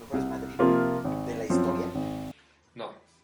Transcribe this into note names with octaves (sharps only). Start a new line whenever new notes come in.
C2
C3 F3 A#3 F4
G#1
F#2 F3 C4
G#1